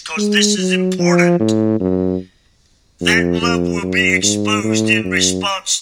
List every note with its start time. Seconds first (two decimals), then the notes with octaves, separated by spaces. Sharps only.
0.18 G#3
0.58 F#3
0.99 F3
1.40 A2
1.80 F#2
3.02 F2
3.42 F2
3.82 F#2
4.23 G#2
4.64 A2
5.04 F#2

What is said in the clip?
because this is important. That love will be exposed in response